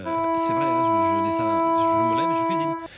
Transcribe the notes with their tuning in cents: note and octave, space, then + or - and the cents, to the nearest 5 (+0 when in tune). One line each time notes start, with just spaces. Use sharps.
E4 +5